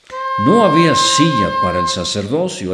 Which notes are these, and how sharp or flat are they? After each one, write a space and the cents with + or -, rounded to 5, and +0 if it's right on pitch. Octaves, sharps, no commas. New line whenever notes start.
C5 +25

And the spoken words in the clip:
no había silla para el sacerdocio.